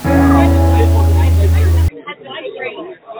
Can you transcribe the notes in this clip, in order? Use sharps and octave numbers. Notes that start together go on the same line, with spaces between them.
E2 E3 C#4